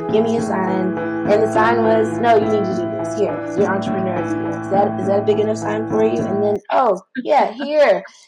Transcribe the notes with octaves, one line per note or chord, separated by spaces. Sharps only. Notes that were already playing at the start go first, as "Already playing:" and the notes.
Already playing: E3 G#4
A2
A2
E3
E3
A2
A2 F4
E3
E3
A2 E4
A2
E3
E3 D4
A2
A2
E3
E3
A2
A2
E3
E3
A2
A2